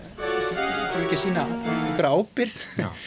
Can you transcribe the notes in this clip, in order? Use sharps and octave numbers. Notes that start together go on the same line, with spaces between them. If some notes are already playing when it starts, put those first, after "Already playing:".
F4 F#4 A4 C#5 D5 F#5
C#4 G4 G#4 D#5 F5 F#5
E4 F#4 G4 A#4 C#5
A#3
D#3 E3 A#3 A4 F5 F#5